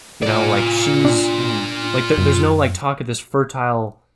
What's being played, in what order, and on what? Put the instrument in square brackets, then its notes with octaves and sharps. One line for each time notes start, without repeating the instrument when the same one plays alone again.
[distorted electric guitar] F4 D5
[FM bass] D4
F#2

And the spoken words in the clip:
You know, like she's Mm-hmm. like there, there's no like talk of this fertile